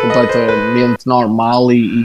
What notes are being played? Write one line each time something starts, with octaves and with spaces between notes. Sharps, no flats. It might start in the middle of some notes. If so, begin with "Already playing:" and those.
Already playing: A4 B4
D#5
C5
B4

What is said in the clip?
completamente normal e,